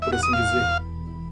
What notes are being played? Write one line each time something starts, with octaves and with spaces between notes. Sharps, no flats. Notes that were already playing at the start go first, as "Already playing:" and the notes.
E5
F#5
D#6
F5